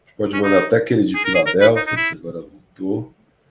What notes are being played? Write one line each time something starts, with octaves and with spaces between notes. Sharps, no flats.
C#4
D#4
G#4
A#4
G#4
A#4
B4
D#4
D#4
E4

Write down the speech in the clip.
Pode mandar até aquele de Filadélfia, que agora voltou.